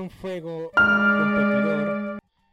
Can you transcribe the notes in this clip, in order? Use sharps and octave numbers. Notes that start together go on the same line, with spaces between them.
G#3 D5 F6